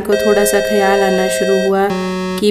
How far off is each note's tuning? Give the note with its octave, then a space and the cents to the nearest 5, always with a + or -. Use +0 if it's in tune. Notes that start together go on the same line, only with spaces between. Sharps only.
C5 +0 D#5 +40
F#3 +0 F#4 +0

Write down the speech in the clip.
को थोड़ा सा ख्याल आना शुरू हुआ कि